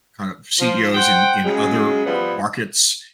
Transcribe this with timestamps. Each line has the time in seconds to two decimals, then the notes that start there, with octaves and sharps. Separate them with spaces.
0.59 F3
0.94 C5 F#5 G5
1.44 C#3 F#3 G#3 G#4
2.05 F3 G3 B3 E4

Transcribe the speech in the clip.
kind of CEOs in, in other markets.